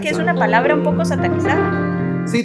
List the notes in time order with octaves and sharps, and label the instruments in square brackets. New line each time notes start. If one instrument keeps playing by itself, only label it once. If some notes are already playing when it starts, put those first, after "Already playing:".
Already playing: [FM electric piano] G3
[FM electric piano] F3 [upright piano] A#4
[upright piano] A#4
[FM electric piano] C4 [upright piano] C5
[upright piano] A#4
[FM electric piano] F3 [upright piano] A#4
[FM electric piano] G2
[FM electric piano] C3 [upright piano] F4
[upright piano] D#4
[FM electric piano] C3 [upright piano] G4
[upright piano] G4
[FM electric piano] D4
C3